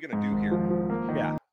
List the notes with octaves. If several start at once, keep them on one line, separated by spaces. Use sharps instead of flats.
G#2
G#1
F3
F3
A#3
D#3